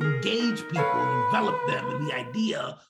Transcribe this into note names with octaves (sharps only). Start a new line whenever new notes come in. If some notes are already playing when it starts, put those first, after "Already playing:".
G#4 A#4
D#4 A#4
A4 B4 C#5 F5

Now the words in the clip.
engage people and envelop them in the idea